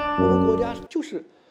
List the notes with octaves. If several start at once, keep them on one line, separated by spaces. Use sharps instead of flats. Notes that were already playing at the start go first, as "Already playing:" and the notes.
Already playing: D4
F#2